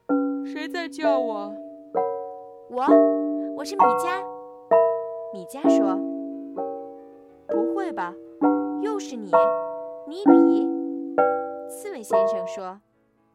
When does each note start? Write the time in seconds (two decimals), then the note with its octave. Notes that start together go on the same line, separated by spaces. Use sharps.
0.09 C#4 F#4 B4
1.02 D4 G4 A#4 E5
1.95 A#4 C#5 F#5 B5
2.87 D4 G4 A#4 E5
3.79 B4 F#5 A#5 C#6
4.71 A#4 E5 B5
5.64 C#4 E4 G4 A#4 E5
6.56 G4 A#4 C#5 G5
7.49 E4 A#4 D5
8.41 D4 G4 B4 F#5 A#5
9.33 B4 E5 A#5 C#6
10.26 C#4 E4 B4 F#5
11.18 B4 D5 G5
12.10 F#4 A#4 E5 A#5 C#6